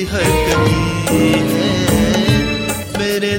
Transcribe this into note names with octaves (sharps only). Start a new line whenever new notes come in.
D#4 A#4 B4
G#1 F3 C6 F6
A2 C#3 G3 D#4 B4
D3 G#3 A3
D4 E6